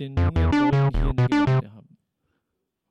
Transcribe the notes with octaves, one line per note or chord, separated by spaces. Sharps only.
F2
E2
D4
C#3
D#1
B2
D4
C3